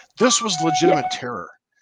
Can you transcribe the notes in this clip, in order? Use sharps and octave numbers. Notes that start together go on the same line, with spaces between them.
D6
F#5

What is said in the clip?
This was legitimate terror.